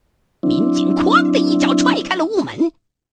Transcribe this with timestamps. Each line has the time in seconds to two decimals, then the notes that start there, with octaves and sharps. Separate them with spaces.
0.43 F#3 C4 D4 E4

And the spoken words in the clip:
民警哐的一脚踹开了屋门。